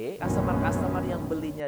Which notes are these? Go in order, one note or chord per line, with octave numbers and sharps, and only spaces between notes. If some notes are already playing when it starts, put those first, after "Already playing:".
F1 A#1 F#2 D#3 B3 C#4